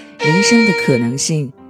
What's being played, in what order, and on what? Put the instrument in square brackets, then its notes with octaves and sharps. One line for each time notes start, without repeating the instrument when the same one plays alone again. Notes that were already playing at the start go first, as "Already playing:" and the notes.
[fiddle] A#4